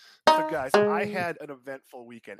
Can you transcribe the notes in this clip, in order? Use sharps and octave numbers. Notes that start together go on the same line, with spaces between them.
D#4
G#3